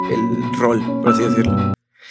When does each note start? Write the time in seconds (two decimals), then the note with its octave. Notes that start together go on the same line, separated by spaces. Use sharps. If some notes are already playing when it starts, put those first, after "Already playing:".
Already playing: F#3 C#4 B5
0.10 A#2
0.30 B2
0.49 B2
0.68 A#3
0.88 C#4
1.06 A#3 E6
1.26 B2
1.45 G2